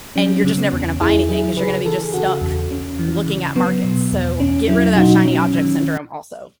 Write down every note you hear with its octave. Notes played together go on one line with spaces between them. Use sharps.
F#3 C#4
C#4
C#3
B3
E2
C#4
E2 E4 G#4
F#3 E4 G#4
C#3 G#4 B4
E3 A4
G#4
C#3 F#4 A4
E2
E2 C#4
E3
C#3
F#3 B3
B2
E2
E2 C#4
F#3 C#4 E4
B2 D#4 F#4
F#3 C#4
D#3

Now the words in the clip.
and you're just never going to buy anything because you're going to be just stuck looking at markets. So get rid of that shiny object syndrome also.